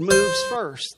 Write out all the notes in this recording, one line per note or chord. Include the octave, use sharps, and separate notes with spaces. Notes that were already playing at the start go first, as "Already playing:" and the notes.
C5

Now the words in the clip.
moves first.